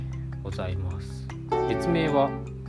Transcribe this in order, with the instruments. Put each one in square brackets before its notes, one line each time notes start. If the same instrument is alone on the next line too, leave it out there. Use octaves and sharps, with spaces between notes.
[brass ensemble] A3 C#4 G4 [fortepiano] F#4 A4